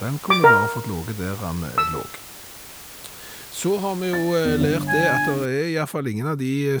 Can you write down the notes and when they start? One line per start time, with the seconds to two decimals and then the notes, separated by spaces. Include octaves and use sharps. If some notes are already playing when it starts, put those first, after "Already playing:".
0.30 D6
0.44 A#4
1.78 E6
4.13 A6
4.45 E2
4.60 G1
4.88 G#5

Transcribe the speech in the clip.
Den kunne bare fått ligget der han lå. Så har vi jo lært det at det er i hvert fall ingen av de